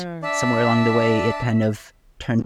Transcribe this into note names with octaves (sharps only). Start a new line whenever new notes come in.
D4 D5 E5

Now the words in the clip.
Mm. somewhere along the way it kind of turned